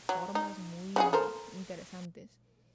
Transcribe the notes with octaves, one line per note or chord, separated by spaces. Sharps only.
F#3
D#4
C#3 F#4 G#4
A4 A#4 C5